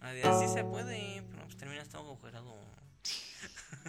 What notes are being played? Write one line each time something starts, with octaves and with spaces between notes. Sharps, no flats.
A2 F#3